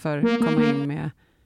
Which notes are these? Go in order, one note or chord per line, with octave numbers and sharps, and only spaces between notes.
A#3
A#3
A#3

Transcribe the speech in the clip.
för att komma in med,